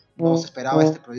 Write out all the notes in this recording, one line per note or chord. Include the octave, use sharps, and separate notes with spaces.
E3
D#3